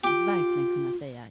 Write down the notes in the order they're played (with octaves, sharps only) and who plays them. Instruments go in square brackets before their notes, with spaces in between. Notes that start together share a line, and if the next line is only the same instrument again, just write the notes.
[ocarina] F4 [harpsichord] G4 G5